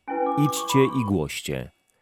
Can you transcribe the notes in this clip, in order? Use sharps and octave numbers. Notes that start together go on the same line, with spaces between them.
C#4 E4 B4 G#5
D6
D6
C#6
B5
C#6